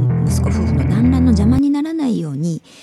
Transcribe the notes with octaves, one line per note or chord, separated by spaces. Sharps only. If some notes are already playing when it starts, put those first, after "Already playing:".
Already playing: B2
E3
E2 G3
G3
A3
B2
D3
E2 E3
C3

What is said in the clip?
息子夫婦の団らんの邪魔にならないように